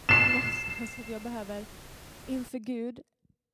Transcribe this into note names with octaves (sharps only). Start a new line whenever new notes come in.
C7 E7